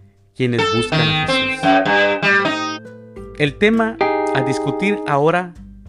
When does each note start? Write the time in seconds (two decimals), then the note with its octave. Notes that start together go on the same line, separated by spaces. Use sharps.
0.59 A4
0.92 D#3
1.28 C4
1.63 F#2
1.85 G2
2.22 G3
2.45 D#4
4.01 D#4 G4 G#4 C7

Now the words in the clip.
quienes buscan a Jesús. El tema a discutir ahora